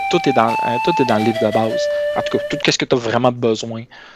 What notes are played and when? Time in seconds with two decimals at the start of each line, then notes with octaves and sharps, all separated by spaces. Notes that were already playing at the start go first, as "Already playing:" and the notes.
Already playing: G5
0.47 A5
1.08 E5
1.18 G5
1.34 E5
1.52 E5
1.63 E5
1.69 D5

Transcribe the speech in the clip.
Tout est, dans, euh, tout est dans le livre de base. En tout cas, tout ce que tu as vraiment besoin.